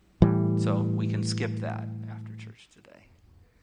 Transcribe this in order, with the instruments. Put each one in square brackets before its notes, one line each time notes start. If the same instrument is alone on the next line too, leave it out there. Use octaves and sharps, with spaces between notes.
[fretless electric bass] A2 E3 G3